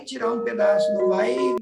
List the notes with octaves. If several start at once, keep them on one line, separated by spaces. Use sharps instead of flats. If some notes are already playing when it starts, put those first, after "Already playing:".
A#4
D#5
F#4
F#4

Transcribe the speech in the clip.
tirar um pedaço, não vai,